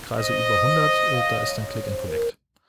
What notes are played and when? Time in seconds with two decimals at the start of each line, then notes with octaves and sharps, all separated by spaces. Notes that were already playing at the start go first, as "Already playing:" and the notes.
0.20 C5 D#5
1.13 F5
1.37 C#5
1.60 C#5
1.83 C5
2.07 A#4